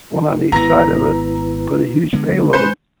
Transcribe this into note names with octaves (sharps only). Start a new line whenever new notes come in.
G#1 B3 E4 B4 A#5 A#6
D3 G#3 B3
G#3 B4 C5 G6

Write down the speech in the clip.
one on each side of it, put a huge payload,